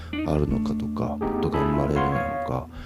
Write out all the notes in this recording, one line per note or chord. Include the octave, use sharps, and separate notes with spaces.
B3 D#4 G4 G#4
E4 G#4 A4 G#5 B5
E4 F4
B4 C#5 F5 F#5 C6
C#5 F5